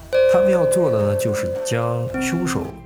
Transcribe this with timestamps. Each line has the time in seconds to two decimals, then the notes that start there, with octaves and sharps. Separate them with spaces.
0.13 C5 D5
2.14 C4